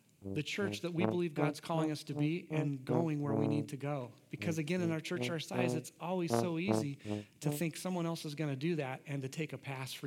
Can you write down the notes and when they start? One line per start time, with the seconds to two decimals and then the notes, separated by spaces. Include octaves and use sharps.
0.23 G2
0.61 G#2
0.99 A2
1.37 D3
1.75 D#3
2.13 D3
2.51 D#3
2.89 B2
3.26 A2
4.40 G#2
4.78 A2
5.16 B2
5.54 B2
6.30 A#2
6.68 A2
7.05 G#2
7.43 D3